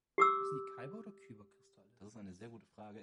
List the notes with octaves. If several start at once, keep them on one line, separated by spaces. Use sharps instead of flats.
G4 D6 E6